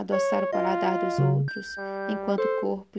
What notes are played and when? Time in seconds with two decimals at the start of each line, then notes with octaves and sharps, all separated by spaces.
0.12 C#5
0.53 F4 D#5
1.18 C#3
1.48 G6
1.77 G3
2.38 A4 C5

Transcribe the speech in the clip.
adoçar o paladar dos outros, enquanto o corpo